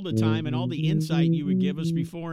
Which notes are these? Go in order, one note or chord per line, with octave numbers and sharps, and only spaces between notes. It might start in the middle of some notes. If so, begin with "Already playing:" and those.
A2
B2
D#3
E3
F#3
E3